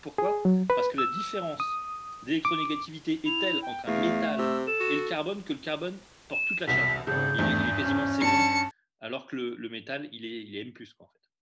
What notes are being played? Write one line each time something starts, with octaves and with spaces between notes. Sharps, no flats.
G#4
F#3
B4
E6
D#6
D6
E4 F7
G5
E2 A3 F5
C3 E6
A4 E7
F#4
E7
E1 C2 B6
D#1 G#1 C#3 G6
G#1 E2 G2 A3
C#4
G2 A5 C#7